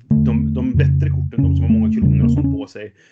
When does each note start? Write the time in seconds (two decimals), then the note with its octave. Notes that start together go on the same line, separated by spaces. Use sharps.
0.11 D3 A3
0.16 E2
0.74 F2 C#3
1.38 F2 C#3 C#4
1.70 A3
2.02 E2 C#3 G3
2.22 A#3
2.38 D4
2.44 C#4